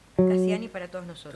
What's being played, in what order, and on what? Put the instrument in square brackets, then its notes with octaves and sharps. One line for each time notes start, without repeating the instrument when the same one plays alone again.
[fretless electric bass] F#3